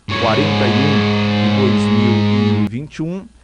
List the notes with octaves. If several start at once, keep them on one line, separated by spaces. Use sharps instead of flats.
G#2 C#5